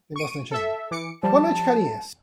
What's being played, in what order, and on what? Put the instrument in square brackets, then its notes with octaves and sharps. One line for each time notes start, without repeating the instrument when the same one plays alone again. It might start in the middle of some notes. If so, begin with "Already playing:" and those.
[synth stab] C#6 D7 D#7
A4 E5
E3 D6 C#7
[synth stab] F3 G3 [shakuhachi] A5